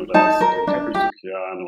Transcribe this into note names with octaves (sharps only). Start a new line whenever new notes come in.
D#4 A5
A#4
D4
G4